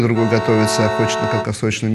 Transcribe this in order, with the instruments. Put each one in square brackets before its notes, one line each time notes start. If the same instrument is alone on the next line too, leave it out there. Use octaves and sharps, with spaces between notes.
[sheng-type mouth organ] A3 F#4 A#5 E6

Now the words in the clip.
другой готовится, хочет на краткосрочную